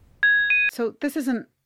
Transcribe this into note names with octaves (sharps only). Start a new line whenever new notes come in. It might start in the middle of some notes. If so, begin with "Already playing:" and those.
G#6
D#7